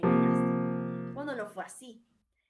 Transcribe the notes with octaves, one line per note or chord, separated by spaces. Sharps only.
C3 F3 A#3